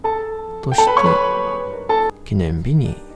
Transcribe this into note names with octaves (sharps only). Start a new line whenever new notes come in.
A4 A5
G5
A4 A5
B4 B5
C#5 C#6
B4 B5
A4 A5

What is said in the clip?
として、記念日に